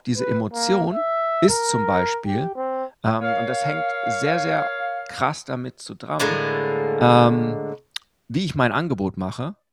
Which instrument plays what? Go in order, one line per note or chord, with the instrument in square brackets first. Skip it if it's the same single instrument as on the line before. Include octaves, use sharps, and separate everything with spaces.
[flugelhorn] B4
A#3
E5
A#4
G4
C4
[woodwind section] A#4 C#5 F5
[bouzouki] A2 D3 G#3 A#3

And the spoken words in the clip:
Diese Emotion ist zum Beispiel, ähm, und das hängt sehr, sehr krass damit zusammen, ähm, wie ich mein Angebot mache